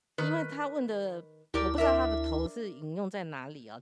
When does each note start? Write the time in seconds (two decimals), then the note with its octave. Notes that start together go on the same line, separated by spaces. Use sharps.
0.18 D#3 B4
1.54 D2 E4 G4 A#4 D5
1.78 D4 A#4 E5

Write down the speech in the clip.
因为他问的我不知道他的头是引用在哪里哦。